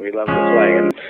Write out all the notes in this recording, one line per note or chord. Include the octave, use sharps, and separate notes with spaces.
F3 G#3 C#4